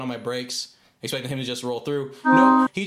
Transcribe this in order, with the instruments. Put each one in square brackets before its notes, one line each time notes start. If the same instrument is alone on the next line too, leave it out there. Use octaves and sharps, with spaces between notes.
[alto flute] C4 [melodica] D#4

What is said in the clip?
on my brakes, expecting him to just roll through. Nope, he